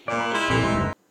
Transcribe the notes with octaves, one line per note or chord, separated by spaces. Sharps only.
A#2 A#3 D5
B5
E4 C6
A#2 E3 F3 C4 G4 A4
D1 G#3 D#4 E5 C6
F#2 C#3 G#3 D#4 B4